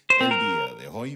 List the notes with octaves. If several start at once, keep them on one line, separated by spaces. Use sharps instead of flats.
C5
C4
A#4